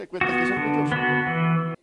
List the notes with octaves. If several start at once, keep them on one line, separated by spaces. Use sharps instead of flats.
B3 F#4
D3
B3 F#4
E3